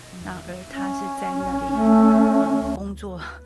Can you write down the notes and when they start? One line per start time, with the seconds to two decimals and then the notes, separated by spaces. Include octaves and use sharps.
0.72 C#4
1.73 A3